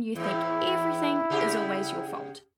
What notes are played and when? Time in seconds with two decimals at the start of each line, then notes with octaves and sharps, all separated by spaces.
0.15 E2 A2 E4
1.30 C#3 G4 G#4